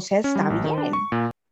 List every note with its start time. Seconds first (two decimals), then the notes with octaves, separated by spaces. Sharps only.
0.24 C#4
0.36 G3
0.50 A1
0.64 D#3
0.78 D4
0.93 C#6
1.12 A#2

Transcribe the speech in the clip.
sea, está bien.